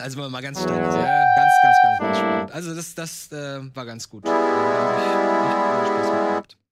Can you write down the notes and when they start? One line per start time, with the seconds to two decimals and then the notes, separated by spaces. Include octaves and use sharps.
0.56 E2 F#3
1.05 F#5 G5
2.00 A2 G3 A#3 D4 E4
4.25 G3 G#3 B3 E4